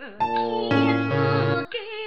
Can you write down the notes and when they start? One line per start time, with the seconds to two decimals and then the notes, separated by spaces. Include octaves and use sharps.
0.20 A#2 A5
0.71 A2 C#4
1.11 C#3 A#4